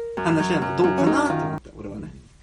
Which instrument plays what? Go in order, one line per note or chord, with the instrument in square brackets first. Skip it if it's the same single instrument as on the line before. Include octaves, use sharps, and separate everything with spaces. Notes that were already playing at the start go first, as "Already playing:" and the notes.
Already playing: [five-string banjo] A#4
[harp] F#2
F#3
F#2
F#2
[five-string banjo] C#4
[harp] F#2 [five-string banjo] D#4
[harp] D#3 [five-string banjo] F4